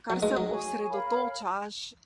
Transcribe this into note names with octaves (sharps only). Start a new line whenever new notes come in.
F#3 D#4 G#4 B4 D#5
G#3
F#3
G#4 C#5 G#5 C#6
A#4 C#5 F5 B5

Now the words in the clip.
kar se osredotočaš,